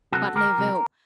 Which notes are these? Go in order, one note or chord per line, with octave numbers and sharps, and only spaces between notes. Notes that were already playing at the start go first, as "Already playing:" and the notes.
C3 F#3 F#4 A4
D2 G4 A#4
C3 F#3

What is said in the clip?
วัดเลเวล